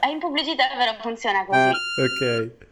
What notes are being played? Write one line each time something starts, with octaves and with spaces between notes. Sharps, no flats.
C3 G5
F6